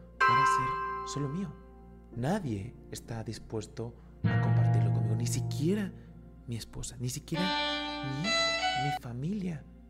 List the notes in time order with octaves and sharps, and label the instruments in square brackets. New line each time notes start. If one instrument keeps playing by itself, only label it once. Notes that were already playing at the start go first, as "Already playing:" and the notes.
[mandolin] G4 B5 C6 E6
[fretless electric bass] A#2 E3 A#3
[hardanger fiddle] D4 G5
E5
F#5